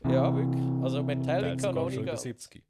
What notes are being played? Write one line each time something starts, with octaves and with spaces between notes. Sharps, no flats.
C3 E3